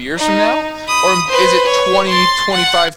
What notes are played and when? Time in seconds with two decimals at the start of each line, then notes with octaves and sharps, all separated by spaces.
0.17 D#4
0.88 B5 D#6
1.28 B4 C5
1.66 C#5
2.09 C6 A6
2.52 F#5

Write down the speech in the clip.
years from now? Or is it 20, 25,